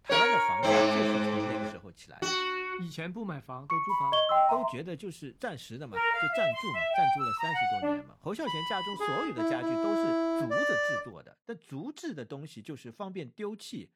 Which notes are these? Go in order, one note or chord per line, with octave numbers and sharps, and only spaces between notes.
A#4 C#5
G#2 C4
F#4
C#6 C#7
B5
D#5 C#6 G7
D#5 G5 C6 E6
E5 A#5 C6
A#4
F5
E5
C6
E5
G5
E6
A#5
F#5
D4
B5
G#4
E4
E4
D5